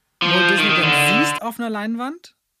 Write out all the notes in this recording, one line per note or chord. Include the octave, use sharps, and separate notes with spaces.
F3
D#3
D#3
D3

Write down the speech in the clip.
Walt Disney dann siehst auf einer Leinwand